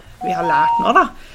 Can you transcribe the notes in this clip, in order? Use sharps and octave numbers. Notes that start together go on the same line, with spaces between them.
F#5
A#5